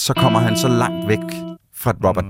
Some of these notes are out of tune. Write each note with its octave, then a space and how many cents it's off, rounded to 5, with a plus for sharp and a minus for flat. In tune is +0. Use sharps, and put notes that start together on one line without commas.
F3 +0 E4 -5